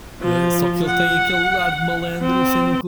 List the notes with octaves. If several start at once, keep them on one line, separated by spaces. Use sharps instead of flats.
F3
F#5
C4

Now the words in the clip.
Uh, só que ele tem aquele ar de malandro sem nunca